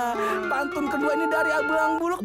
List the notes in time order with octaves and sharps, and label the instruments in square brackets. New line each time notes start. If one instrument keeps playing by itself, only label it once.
[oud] G#4 [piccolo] D6
[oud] F#4 [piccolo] F#6
[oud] F4 [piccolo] F6
[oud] F#4 [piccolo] C#6
[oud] G#4 [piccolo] F6
[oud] A4 [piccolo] F6
[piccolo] F6
[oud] A4
[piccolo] F6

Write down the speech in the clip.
Pantun kedua ini dari Abang Buluk.